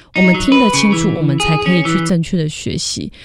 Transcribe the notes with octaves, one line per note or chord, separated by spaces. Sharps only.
D#4
F#3
B4
C#3
E3
G#4
C#4
E3